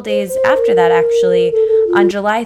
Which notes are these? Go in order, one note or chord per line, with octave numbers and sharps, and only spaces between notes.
C5
C5
A#4
A4
A4
F4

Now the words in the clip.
days after that, actually, on July